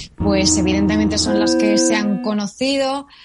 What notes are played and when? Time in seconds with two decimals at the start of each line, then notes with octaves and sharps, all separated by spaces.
0.20 E2 G#2 F#3 D#4
1.26 B3 E4 C5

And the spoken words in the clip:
pues evidentemente son las que se han conocido,